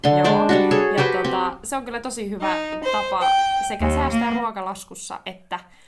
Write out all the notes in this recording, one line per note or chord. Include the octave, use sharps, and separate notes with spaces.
D3 C6
G#3 D4 C5 D5
G3 D4 F#4
G#4 A4 C#5
F#4 G4 B4 C5
C4
D#4
C5
G5
D#2
A#3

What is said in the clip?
Joo, ja tota, se on kyllä tosi hyvä tapa sekä säästää ruokalaskussa, että